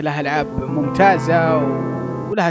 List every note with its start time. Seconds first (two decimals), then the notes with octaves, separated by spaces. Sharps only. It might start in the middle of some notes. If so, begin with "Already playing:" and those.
0.20 C4 A4
0.36 A3
0.52 C3
0.68 E3
0.83 C4
0.99 A3
1.15 C3
1.31 E3
1.47 C4 A4
1.62 A3
1.78 C3
1.94 E3
2.10 C4 G#4